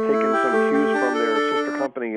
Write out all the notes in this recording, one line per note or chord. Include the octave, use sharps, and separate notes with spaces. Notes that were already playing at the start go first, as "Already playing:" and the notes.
Already playing: A3
E4
G4
A3
G4
D4
A4
D4
D4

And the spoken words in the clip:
taking some cues from their sister company